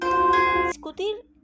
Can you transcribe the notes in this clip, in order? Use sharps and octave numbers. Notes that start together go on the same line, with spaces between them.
F4 C5
F#4
F4
F#4
F4 G#4
F#4
F4